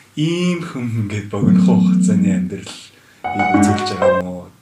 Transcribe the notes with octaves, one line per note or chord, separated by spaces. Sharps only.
E3 F#3 A3 B3
F#5
F#5
G#2
F#4
C5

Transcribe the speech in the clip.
ийм хүм ингээд богинохоо хугацааны амьдрал ийг үзүүлж байгаа мó.